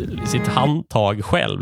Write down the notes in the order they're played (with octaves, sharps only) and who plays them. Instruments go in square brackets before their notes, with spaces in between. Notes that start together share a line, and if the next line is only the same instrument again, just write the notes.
[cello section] F2 D#3 F#3 G#3 G#4